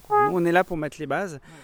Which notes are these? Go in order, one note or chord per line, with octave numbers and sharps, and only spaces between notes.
G#4